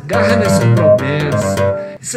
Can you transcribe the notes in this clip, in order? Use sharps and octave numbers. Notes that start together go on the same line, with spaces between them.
G2
G2
G2
A#2
G#2
G2
F2
G#2
G2
G2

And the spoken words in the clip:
garra nessa promessa. Isso